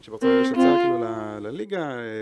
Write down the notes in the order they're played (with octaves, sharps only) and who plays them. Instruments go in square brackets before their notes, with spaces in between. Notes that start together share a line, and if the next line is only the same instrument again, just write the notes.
[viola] C4 [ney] A#4
[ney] C4 [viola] F4